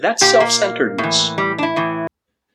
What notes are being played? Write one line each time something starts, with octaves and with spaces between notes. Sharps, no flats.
A#2 G4
A#3
A2
E3
G3
D4
E4
A2 E3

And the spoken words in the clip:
That's self centeredness.